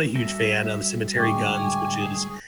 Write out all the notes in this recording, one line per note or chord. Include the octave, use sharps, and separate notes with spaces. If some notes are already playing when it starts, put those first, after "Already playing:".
G3 F#4 A4 E5
A2 D3 G#3 G5 G#5 C#6 D6
G#4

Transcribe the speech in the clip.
a huge fan of Cemetery Guns, which is